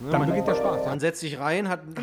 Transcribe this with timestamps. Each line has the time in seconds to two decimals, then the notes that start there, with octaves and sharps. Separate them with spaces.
0.13 F2 D#3 G3 F5 A5
0.30 C5 D#5
0.47 A#4 D5
0.64 A#4 D5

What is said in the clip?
Ne? Dann man, beginnt der Spaß, ja. Man setzt sich rein, hat, Genau.